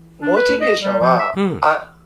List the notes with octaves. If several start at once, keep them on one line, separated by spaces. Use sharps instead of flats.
D4
B4
D#5
G3
F3
E5